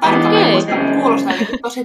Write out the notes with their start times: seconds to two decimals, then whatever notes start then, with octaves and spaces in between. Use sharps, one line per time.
0.04 E3 G#3 B3 D#4 G4
0.68 F#2 C#3 F3 G#3